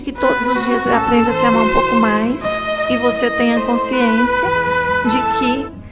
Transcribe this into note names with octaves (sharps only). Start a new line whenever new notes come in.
B4
F#4
A4
C5
D#5
D#5
D#5
C5
B4
A4